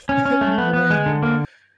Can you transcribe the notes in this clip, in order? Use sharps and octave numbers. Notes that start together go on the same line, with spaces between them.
C#4
C#4
A3
B3
B3
G#3
D3
A#3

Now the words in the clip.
in the rain.